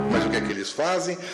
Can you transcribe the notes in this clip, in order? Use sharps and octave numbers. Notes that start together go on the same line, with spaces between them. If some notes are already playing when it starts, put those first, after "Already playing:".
Already playing: C#2 C#3 G#4
C#2 E4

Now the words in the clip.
Mas o que é que eles fazem?